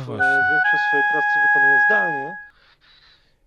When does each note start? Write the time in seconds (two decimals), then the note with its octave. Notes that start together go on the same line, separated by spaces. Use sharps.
0.20 F#5
0.64 G#5